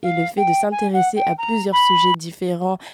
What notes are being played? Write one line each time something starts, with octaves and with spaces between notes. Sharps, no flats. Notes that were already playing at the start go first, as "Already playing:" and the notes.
F5
G5
G#5
F#5
G5
A#5
B5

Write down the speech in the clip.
et le fait de s'intéresser à plusieurs sujets différents